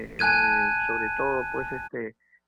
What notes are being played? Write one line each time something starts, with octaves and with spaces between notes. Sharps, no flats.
G#5 A5 F#6 G#6 D#7